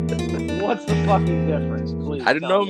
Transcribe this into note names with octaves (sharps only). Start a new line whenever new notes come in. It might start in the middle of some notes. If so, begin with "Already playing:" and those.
Already playing: E2 E3 A#3
E4
F4
F4
E4
D4
E2 E3 A#3
C4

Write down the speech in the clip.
What's the fucking difference? Please. I don't know, me.